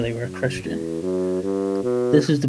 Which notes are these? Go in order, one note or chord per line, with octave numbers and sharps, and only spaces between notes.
F#2
E2
F#2
G2
B2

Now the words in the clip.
they were a Christian. This is to